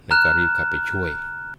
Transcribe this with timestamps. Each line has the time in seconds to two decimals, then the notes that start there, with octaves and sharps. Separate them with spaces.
0.11 A#5 F6 F#6 E7